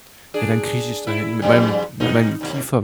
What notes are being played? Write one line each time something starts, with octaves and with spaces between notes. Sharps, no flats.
D4 G#4
E4
F2 G#2 G3
B2 D#4
D#2 B2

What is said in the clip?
Ja, dann krieche ich dahin mit meinem, mit meinem Kiefer,